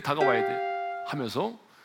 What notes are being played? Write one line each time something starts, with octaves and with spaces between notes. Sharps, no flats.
G4 F5